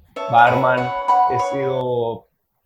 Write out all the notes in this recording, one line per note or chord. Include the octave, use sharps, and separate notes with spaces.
C#5 E5 A5
A5
C#5 F#5 B5
C#5 F#5 B5
C#5 F#5 B5
C#5